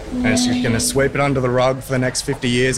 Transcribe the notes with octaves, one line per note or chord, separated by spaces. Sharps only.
B3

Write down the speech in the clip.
And it's just going to sweep it under the rug for the next 50 years,